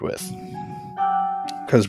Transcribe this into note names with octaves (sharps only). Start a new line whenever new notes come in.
F#3
G#5
F#5 G5 A5 D6 E6 F#6
D4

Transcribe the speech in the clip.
with. Because